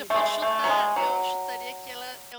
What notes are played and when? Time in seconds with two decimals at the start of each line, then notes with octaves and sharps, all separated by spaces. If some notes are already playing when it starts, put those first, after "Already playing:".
0.10 A3
0.16 G#3
0.42 A3
0.64 F#3
0.69 G#3
0.96 F#3